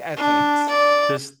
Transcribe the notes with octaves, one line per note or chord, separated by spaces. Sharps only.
D4
D5